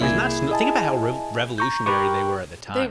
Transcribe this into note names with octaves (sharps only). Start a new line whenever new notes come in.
C2 A#3 E4 G#4 G#6
D#5 G#5 A5
A#5 C#6 G6
G4 A#4 B4 C#6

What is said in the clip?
I mean, it's not think about how rev- revolutionary they were at the time.